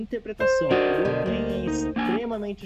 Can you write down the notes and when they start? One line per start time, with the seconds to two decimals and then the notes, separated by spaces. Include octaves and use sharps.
0.40 C5
0.70 D4 F#4 A#4 D5 D#5
1.05 B2 D3
1.26 D2 A#3
1.67 D#4
1.96 A#3 D4 G#5